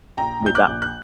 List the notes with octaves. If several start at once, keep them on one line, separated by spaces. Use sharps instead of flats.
A#1 G5 A#5
A#1 G6
D6 F#6
A#1
F#6